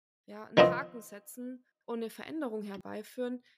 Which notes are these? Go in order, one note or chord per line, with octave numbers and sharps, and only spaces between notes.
D#3 F3 B3 C4 D#5